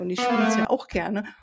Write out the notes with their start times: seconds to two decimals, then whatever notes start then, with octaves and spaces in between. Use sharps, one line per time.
0.18 B3
0.29 A#3
0.40 A3